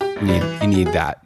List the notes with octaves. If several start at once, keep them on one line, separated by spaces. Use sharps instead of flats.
G4
A#1
G3
E3
D#4
F#3
G#4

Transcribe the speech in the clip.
You need Yeah. you need that.